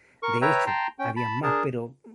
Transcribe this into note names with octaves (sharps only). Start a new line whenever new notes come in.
A#4 C#6
B4 C#5 E5 G5 A#5
G5 A5 A#5 C6
C#4 G5
A5 B5
D4 G#4 A#4 A5